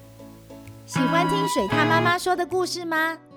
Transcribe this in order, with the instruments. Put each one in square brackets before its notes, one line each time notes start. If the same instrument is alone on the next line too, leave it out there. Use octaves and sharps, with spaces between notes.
[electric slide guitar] E3 C#4 D#4 [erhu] B5
[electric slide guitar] A#2 D#3 E4 [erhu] G#4